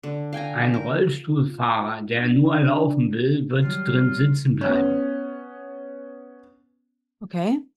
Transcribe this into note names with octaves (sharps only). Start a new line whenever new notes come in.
D3
F5 G5 G#5 A#5
A#4
F4
D4
D#3 F#3 G3 F4
B3 C#4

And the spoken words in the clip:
ein Rollstuhlfahrer, der nur laufen will, wird drin sitzen bleiben. Okay.